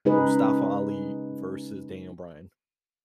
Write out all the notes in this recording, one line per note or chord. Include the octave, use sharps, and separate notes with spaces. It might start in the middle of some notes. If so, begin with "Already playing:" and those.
C#3 G#3 D#4 G#4 B4